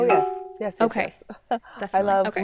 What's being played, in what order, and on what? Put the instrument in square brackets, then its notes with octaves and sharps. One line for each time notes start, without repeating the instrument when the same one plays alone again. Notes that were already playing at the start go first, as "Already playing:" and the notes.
[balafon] F#4 G4 F#5 G#5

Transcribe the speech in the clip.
Oh yes. Yes, yes, Okay. yes. I love Okay.